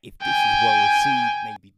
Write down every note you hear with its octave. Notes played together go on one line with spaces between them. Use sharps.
G5 G#5